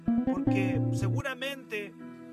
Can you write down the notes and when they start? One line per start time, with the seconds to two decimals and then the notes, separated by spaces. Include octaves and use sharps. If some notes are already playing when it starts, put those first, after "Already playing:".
0.08 A#3
0.18 B3
0.27 C4
0.37 C#4
0.47 A#2 C4 D4
0.75 A#2
1.02 A#2